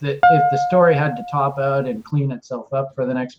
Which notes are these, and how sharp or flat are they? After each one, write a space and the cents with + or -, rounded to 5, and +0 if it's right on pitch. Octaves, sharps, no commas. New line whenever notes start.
F5 +35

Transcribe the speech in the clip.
the if the story had to top out and clean itself up for the next